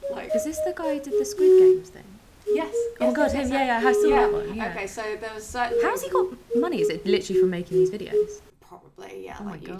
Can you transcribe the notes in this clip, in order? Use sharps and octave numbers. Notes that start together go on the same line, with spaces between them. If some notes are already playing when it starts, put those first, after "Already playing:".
C#5
D#5
D#5
C#5
G#4
F#4
G#4
A#4
D#5
D#5
C#5
C#5
G#4
A#4
F#4
A#4
G#4
F#4
F#4
F#4
G#4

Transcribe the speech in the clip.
Like Is this the guy who did the Squid Games thing? Yes, oh my yes, god, yes, him, yes, yeah, yeah, I saw Yeah. that one. Yeah. Okay, so there was certain. How's he got money? Is it literally from making these videos? probably yeah Oh my like God.